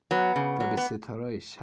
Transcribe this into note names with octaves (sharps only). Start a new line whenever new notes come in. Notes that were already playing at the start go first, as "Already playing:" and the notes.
F#3 B3
C#3
F#3
B3